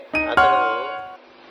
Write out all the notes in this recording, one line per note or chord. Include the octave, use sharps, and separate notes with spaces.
D#4 D#7
C#5 F#5 C6 F6